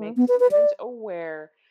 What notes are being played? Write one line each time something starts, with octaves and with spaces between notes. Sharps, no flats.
B3
B4
B4
D5